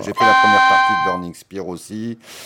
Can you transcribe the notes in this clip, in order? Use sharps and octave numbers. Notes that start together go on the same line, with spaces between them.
G5 C6